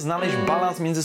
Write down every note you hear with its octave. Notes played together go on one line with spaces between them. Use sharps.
G3 A#3 B3 F#4 C#5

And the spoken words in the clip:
znaleźć balans między